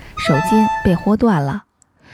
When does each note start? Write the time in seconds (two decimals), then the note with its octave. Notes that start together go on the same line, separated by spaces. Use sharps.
0.17 D#6
0.25 E5
0.33 A5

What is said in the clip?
手筋被豁断了。